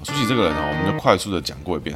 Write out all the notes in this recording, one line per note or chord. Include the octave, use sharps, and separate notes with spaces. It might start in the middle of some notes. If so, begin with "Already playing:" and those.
D4
D#4
D#3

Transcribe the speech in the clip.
舒淇这个人哦，我们就快速的讲过一遍。